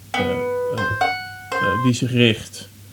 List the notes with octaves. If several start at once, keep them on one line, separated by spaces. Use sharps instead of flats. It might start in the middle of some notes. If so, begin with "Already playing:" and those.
B3
C5
F#5
C5